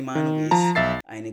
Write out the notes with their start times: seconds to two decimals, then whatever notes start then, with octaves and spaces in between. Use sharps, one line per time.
0.15 D#3
0.51 F3 A5 A#5
0.75 B1 E5 A6 C7